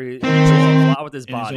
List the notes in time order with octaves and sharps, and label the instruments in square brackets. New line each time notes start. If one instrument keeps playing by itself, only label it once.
[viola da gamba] D#3 [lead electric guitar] C4